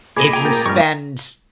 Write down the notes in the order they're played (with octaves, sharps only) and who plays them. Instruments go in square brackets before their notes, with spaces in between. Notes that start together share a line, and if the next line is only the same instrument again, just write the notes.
[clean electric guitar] A#2 C#5 D#5 [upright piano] G#4 [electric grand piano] B5 D6 G#6
[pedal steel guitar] G5 A#5
[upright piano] A#3 [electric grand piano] G6 A6 A#6
[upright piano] G2 [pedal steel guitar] C#6 F6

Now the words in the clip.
if you spend